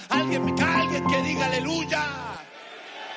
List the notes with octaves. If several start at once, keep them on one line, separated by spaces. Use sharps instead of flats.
C3 C6
F3
F2
F2
C3 C6
F3
F2 C6
F2
D3 A5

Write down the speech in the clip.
Alguien, alguien que diga aleluya.